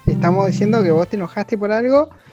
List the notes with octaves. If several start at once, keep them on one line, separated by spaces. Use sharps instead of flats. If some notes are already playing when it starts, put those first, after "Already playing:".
C3 D#3 F3 G3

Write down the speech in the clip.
Estamos diciendo que vos te enojaste por algo